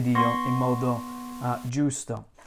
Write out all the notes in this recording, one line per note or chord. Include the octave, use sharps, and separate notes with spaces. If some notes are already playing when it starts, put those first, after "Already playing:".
B3 C6 C#6 A#6